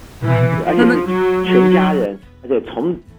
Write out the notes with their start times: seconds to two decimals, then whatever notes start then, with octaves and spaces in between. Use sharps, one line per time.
0.24 E3
0.67 F3
1.07 F#3
1.48 F#3